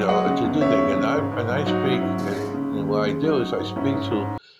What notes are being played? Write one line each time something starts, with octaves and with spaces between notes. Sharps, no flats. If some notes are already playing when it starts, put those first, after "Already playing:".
Already playing: F#3
G#3 D#5 F#5
C#3
E2
C#3 C#5 E5
E2
C#3
G#2
G#2
F#3
F#3 D#4 F#4
F#3
C#4 E4
G#2
C#3
G#3
C#3
D#2
G#3
C#3
F#3 D#4
F#3
G#2
G#2 C#4 E4
G#2
G#2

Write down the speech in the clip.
know, to do things. And I and I speak, and, and what I do is I speak to